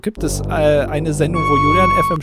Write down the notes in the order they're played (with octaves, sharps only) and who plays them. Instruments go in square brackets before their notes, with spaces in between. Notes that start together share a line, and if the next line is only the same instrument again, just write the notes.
[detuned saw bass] G1
[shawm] C#6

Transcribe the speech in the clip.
gibt es äh, eine Sendung, wo Julian FM